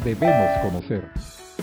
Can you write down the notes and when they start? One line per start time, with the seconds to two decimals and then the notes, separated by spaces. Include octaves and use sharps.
0.22 E5
0.25 G5
0.28 D5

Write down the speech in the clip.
debemos conocer.